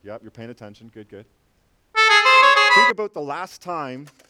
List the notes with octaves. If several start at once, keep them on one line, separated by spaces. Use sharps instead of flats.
A4
G#4
C5
C#5
G#4
B5